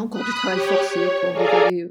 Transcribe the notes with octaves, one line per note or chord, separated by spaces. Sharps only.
B5 D#6 F#6
G4 C#5
C#5
G#4 A4 D5 F5 G#5 A#5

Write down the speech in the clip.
encore du travail forcé, quoi. On les voyait